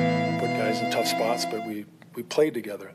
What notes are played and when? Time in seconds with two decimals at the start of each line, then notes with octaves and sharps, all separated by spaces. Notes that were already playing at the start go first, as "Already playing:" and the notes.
Already playing: A2 E3 B3 E4 F5
0.42 B2 B3 E4 F5
0.98 F3 C4 E4